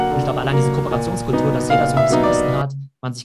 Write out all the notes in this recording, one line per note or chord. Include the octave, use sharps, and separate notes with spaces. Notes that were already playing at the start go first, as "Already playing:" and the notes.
Already playing: D3 F#3 A#3 F#5
D3
F#3 A#3
A#2
F#3 B3 D#4
A#2 F5
E5
F#3 B3 D#4
D5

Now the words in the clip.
Und ich glaube, allein diese Kooperationskultur, dass jeder so ein bisschen Wissen hat, man sich